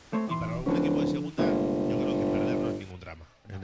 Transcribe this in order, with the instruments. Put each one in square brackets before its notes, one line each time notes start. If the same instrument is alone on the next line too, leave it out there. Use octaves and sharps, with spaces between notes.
[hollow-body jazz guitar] A3 C4 C#5
B1 E3 C6
[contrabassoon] D1 [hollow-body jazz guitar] D3 F3 C#4
[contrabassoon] G1 [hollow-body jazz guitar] C3 G#3 A#3